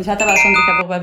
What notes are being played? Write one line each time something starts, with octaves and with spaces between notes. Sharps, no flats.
E7
D#7
A#5 C7 D7
D#6 F#6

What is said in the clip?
ich hatte aber schon, worüber